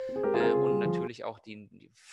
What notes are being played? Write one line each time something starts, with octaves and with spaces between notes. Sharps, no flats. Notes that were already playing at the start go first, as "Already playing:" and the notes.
Already playing: C5
C4
G#4
G#3 G4 A#4
F4 G#4
C4 F4 G#4 A#4
C#3
G3
F3